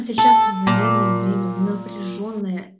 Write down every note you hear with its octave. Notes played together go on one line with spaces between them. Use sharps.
A4
A#2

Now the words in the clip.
сейчас в военное время, в напряженное,